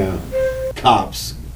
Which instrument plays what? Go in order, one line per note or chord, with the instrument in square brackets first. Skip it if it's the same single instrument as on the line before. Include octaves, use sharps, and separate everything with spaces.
[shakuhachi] C5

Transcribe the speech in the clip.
know cops